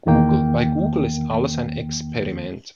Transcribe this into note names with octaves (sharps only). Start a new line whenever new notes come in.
E2 D#3 A#3 G5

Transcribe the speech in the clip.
Google. Bei Google ist alles ein Experiment.